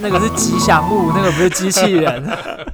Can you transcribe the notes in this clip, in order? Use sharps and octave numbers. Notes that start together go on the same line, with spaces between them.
E2 C#6
B2 A3
C#6
E2 B5
A5
B2 A3 A5
B5
D2 C#6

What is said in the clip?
那个是吉祥物，那个不是机器人。